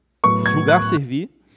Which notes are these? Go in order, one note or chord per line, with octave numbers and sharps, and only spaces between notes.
A2 F#3 B3 C#6
G#6
F#6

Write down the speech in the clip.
julgar, servir